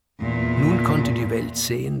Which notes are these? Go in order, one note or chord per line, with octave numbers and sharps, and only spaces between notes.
E2 A#2